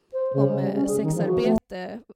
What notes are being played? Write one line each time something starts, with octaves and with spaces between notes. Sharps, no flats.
C5
C#3
G#3
G3
C#4
G#4
D#3
F3
F#4
A3